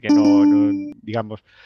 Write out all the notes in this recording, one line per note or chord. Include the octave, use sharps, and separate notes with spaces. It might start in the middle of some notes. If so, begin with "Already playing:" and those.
D4
D4